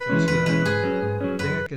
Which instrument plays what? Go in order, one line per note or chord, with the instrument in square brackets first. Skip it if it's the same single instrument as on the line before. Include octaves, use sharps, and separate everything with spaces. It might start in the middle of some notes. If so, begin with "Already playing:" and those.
Already playing: [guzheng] B4
[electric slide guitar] E3 G#3 C#4
[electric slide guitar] E2 [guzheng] B4
[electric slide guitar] E3 G#3 C#4 [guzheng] B4
[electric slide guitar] G#2 [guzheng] G#4
[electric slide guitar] F#3 C#4
G#2
F#3 C#4
[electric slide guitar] F#2 [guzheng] B4